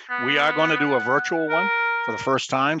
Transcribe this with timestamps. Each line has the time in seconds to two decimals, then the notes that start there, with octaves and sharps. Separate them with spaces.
0.10 B3
0.80 F#5
1.50 A#4